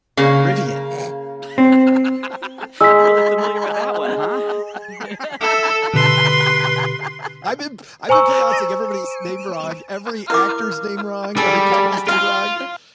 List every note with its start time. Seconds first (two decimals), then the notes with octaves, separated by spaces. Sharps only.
0.17 C#3 A#3
1.58 C4
2.81 G#3 E6 B6
5.41 A4 E5
5.94 B2 D3 G4 B4 C6
8.09 C5 G#5 A#5 C#6 E6
10.30 E4 A#4 F5 D6
11.37 G3 G#4 A4 D5
12.08 F4 F5